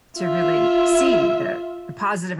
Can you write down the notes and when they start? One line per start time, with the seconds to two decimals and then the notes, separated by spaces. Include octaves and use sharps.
0.19 F4 E5